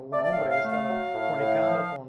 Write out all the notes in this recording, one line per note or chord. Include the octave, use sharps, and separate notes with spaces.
A3 D5
D5
F5
A2
F5
A3
F5
F#3
A2
A2
F3